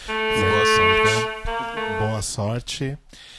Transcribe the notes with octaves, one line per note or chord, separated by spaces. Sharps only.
A3
A#3
A3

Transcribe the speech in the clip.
Foi boa incrível. sorte. Boa sorte.